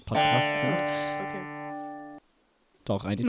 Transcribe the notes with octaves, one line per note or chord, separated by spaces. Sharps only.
D3 F5 G5